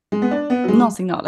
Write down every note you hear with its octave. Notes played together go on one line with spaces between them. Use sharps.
G#3
B3
D4
B3
F#3
G#3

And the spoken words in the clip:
någon signal.